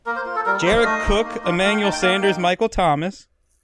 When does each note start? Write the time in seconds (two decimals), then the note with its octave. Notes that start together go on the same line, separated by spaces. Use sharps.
0.06 A#3 A#4
0.16 C5
0.26 F4
0.36 A4
0.46 G3 A#4
0.66 A#3 D#4 C5
0.77 F5
0.84 A3 D#5
1.04 D#4
1.25 A#3
1.44 D4 F4
1.63 A3 F5
1.74 G5
1.83 D#4 A5
1.92 G5
2.02 A#3 F5
2.22 D#4 G5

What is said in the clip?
Jared Cook, Emmanuel Sanders, Michael Thomas,